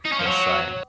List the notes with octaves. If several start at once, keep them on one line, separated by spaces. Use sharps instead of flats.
D#4
C#4
F3
F#3